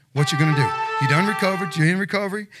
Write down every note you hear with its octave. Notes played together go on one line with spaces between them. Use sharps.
G4
A4
A4
G4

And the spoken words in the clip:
what you're going to do. You done recovered, you're in recovery.